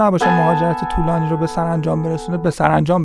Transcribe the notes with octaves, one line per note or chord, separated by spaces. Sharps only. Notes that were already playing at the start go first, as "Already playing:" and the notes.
B3 A4 G#5 A5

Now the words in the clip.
نباشه مهاجرت طولانی رو به سرانجام برسونه به سرانجام